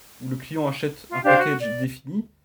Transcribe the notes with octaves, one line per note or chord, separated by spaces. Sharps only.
F4
D4 G4 C5 F5
F#4
D5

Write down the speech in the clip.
où le client achète un package défini